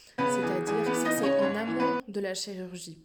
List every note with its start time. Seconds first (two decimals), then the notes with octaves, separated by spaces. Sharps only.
0.18 C#3 B3 B4
0.42 E2 G#4
0.67 E2 G#4
0.86 B3 B4
0.93 E3
1.05 D#4 D#5
1.17 C#3
1.23 C#4 C#5
1.41 G#2 C#4 C#5
1.67 E3
1.79 B3 B4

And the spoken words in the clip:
C'est-à-dire que ça, c'est en amont de la chirurgie.